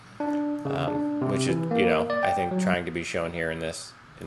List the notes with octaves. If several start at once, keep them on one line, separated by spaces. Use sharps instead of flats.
D4
C#3
D4
C3
E3
A#3
D5
G5
F#3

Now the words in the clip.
um, which is you know I think trying to be shown here in this in